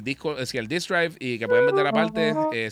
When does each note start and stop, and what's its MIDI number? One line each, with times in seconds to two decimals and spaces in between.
1.49 1.68 71
1.72 1.83 67
1.90 2.05 57
2.13 2.31 57
2.34 2.49 63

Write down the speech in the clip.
disco, sin el disc drive y que pueden vender aparte,